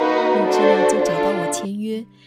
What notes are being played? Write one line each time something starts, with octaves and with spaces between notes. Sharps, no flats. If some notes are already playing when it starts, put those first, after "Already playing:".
Already playing: A#3 D#4 F#4 B4
D4 F#4 A4 C5
D4 F4 A4